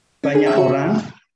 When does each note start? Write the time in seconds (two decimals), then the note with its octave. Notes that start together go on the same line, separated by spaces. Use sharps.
0.24 C#4
0.35 G#4
0.46 E5
0.58 F#4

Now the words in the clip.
banyak orang